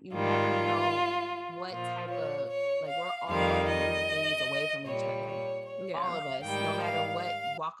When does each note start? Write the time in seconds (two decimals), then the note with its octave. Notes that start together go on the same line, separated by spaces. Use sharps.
0.13 G#2 D#3 G3 F4
1.71 A#2 F3 F4
2.10 C#5
2.49 C#5
2.88 F5
3.29 F2 D#3 G3 F5
3.67 D#5
4.85 A#2 G3 C#5
5.24 C#5
5.64 C#5
6.03 F5
6.42 G#2 D#3 G3 G5
6.83 F5
7.21 F5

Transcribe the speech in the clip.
You never know what type of like we're all a few degrees away from each other. Yeah. All of us, no matter what walk